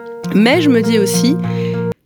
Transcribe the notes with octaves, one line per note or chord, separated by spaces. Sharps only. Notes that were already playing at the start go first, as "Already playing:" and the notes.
Already playing: A#3
F3
A#2
A#3
F3
A#2
A#3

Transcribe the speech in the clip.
Mais je me dis aussi,